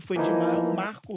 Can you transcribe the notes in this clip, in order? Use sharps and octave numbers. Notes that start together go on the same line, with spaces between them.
E3 F3 A#3 D#4 E4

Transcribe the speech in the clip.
foi demais. É um marco